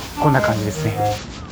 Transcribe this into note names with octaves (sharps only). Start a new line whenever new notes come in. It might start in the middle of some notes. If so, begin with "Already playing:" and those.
D4
G#3
F#3
D#3
G#2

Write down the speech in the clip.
こんな感じですね。